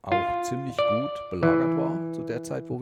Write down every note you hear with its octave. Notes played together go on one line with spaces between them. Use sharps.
F4
D5
E3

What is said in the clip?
auch ziemlich gut belagert war zu der Zeit, wo